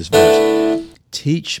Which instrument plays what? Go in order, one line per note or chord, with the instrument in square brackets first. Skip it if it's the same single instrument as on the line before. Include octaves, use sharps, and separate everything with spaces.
[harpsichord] D3 A3 B3 D4 E4